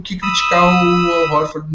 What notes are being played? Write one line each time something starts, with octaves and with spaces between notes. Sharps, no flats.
B5 D#6 E6